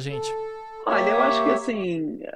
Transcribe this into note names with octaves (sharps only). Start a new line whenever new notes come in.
A4
A#3 G4 C#5 E5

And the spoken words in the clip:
gente? Olha, eu acho que assim,